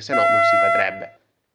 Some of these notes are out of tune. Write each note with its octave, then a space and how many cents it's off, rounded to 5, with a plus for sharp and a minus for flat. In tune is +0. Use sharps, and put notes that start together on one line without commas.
E5 +45